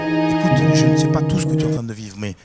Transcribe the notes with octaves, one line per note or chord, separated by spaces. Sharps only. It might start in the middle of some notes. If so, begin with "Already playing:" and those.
Already playing: E3 D#4 G#4 D#5
C#3
D#3
D#3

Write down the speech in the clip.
écoute, je ne sais pas tout ce que tu es en train de vivre, mais